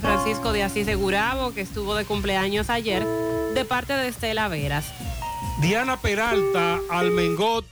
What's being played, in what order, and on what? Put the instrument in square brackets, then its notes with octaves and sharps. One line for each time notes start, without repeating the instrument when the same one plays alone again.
[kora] C#4 F4
[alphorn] E4 [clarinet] A4
[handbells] A#5
G4
G#4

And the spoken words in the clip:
Francisco de Asís de Gurabo, que estuvo de cumpleaños ayer, de parte de Estela Veras. Diana Peralta, Almengot